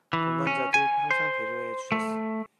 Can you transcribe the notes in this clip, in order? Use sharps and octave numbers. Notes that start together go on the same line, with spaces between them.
E3
C#4
G#5
C5
A3